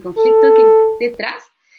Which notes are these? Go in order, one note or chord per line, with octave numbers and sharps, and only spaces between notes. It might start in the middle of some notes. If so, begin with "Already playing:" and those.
A4